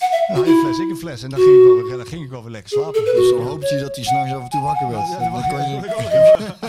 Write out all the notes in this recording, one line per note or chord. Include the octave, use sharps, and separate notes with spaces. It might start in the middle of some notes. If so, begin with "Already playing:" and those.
F#5
E5
F#4
E4
F#4
G#4
A4
B4
F#4
C#5
F#5
G#5
G#5
F#5
G#5
F#5
F#5
E5
D#5